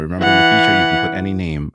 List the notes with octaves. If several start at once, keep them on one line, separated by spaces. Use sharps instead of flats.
E3 F#5